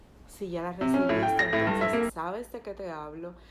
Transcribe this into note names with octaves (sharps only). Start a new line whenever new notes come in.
C3
C#4
A2
G5
A#6
A2
G2
E5
A#3